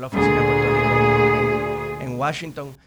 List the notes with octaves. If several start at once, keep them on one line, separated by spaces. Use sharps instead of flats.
D2 A#2 G#4